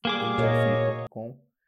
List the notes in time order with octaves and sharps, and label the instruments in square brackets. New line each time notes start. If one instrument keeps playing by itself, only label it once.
[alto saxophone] G3 [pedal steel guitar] A#3 G#4 D6
[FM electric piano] A#2 [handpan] F#4 A#4 D#5 [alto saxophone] C#5